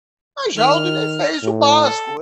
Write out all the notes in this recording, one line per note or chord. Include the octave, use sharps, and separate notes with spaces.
D#3 F6
A2
A4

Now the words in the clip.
Mas Haldner fez o básico.